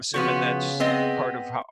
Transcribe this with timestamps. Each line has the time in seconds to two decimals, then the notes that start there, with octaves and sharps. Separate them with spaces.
0.14 C#3 F3 B3 F#4
0.80 B3 C4 D#5